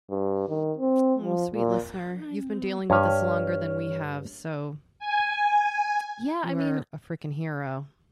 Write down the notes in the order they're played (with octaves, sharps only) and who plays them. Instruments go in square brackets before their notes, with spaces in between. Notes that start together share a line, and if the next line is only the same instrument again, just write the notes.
[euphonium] G2
D#3
C4
F3
A#2
[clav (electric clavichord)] G2 [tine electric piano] C#5 F6
[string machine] G#5